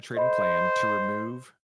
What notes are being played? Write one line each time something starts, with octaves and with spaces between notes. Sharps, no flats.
A4 C5 D#5 B5